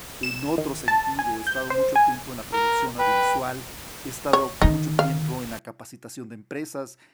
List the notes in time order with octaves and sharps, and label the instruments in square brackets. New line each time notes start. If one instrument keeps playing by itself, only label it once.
[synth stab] E7
D#3
A5
G#5
G6
C5
G#5
[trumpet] A#4
[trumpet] B4 [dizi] G5
[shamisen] C#5
[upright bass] D3 D#3 [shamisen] D#4
[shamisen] F5